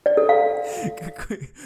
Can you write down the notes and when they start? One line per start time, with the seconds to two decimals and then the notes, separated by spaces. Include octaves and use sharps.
0.06 D5
0.17 A4
0.29 F5